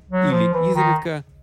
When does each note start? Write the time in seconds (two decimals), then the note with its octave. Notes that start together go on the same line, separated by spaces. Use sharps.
0.09 F#3
0.31 F3
0.53 E3
0.75 D#3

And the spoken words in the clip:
или изредка